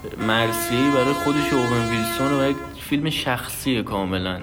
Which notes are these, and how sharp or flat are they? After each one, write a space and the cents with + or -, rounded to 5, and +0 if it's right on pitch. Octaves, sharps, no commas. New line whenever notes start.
F4 -35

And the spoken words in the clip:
مرثیه‌ای برای خودش و اوون ویلسون و یک فیلم شخصی کاملا.